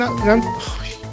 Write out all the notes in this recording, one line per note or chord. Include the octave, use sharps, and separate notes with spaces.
A#2 C6
A5
F#3 A#3 A5
A#5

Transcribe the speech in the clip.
Gran